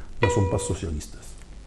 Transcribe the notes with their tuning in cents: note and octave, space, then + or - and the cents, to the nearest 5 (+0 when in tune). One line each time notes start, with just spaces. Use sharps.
B4 -30